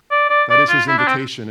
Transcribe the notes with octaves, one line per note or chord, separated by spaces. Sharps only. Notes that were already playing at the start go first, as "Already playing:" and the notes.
D5
D5
D5
F4
E4
D4
C4